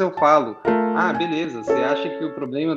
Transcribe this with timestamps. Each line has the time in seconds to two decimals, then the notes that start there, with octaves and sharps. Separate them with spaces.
0.17 A5
0.65 A3 F4 A#4
1.14 G#5
1.67 C#4 A4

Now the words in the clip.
eu falo ah, beleza. Você acha que o problema